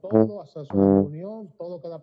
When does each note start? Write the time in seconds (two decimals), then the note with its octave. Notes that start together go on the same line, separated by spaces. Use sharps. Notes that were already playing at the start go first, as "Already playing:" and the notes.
0.13 A2
0.73 G2